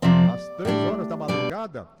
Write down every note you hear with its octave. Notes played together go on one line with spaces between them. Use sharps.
F2 C3 F3 C4 D5
A2 G3 D4
B2 G3 D4 D5